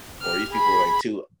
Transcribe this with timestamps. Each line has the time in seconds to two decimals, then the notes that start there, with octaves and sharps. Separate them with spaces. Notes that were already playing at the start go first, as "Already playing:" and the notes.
0.21 G4 F6
0.50 G#4 B5